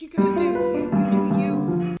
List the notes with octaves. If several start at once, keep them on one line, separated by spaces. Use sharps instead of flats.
G3
F4
B4
D4
G2
G3
G2
D3
F3